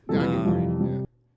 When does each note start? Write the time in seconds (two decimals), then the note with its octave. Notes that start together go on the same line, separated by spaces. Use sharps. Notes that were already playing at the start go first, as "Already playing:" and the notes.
0.09 F2 C3 E3 G3 A4
0.21 B4
0.33 G4
0.45 F2 C3 E3 G3 F4
0.80 C3 G3